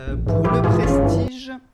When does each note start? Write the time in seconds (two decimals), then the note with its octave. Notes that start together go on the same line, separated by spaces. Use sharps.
0.07 A#1
0.26 G#2 E3
0.44 A#1 E4 G4
0.64 G#2 E3 F4 G#4
0.83 G#1 C#4 F4
1.03 G2 E3